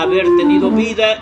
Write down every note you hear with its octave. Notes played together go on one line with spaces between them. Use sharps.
F#4
F4
D4
B3
A3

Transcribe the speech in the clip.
haber tenido vida